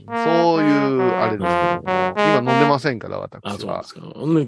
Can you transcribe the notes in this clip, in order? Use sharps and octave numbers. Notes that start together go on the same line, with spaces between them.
A#3
G#3
F#3
F3
F#3
G#3
A#3